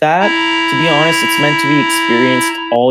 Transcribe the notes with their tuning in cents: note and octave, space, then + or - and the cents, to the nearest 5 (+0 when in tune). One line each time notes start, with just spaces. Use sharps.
E4 +0 A#5 +0